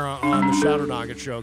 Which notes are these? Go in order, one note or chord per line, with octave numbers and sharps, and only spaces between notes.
D4
G3
C#4
D4
A4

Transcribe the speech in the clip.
on, the Shadow Nugget Show